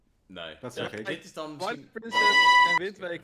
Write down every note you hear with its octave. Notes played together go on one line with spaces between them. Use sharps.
B5